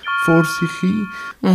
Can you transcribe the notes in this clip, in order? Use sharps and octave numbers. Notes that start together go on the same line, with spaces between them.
C#6 F6 A6 D7 G7